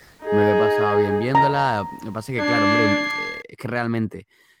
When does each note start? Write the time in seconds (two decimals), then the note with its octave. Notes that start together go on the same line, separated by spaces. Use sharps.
0.25 D#4 G#4
1.35 A#5
2.39 D4 G#6 C7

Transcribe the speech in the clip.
me lo he pasado bien viéndola. Lo que pasa es que, claro, hombre, eh, es que realmente